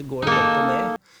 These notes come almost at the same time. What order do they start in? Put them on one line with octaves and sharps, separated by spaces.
D#4 A#3 A4